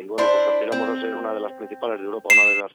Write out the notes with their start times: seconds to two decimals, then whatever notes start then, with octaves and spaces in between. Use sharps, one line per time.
0.18 D4 E4 C5
0.72 C4
2.30 C7 E7